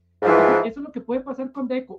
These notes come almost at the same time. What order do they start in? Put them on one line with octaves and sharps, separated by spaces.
G#2 F3 E3